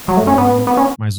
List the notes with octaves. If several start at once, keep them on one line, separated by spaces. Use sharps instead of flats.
F#3
A3
C#4
B3
B3
C#4